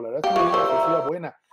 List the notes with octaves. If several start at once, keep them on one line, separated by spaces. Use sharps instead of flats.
G4 F5
E3 F4 C#6 D6
G3 A#4 C5 E6
E5 A#5
E6